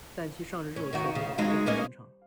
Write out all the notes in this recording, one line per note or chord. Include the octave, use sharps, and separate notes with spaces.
C#4
D#3 D#4 F#4
C#3
F#3 G#3 D#4
A#3 C#4 D#5